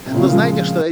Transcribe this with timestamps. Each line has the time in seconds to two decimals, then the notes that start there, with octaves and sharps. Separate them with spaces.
0.06 C3
0.13 A#2 C#3
0.32 F3 G#3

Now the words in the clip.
Но знаете, что я